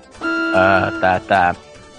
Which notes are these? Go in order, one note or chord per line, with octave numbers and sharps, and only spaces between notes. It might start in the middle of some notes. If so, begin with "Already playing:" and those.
E4 F6